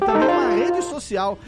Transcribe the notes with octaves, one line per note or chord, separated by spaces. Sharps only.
G4
A4
D#4
C5
F4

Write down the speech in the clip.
também uma rede social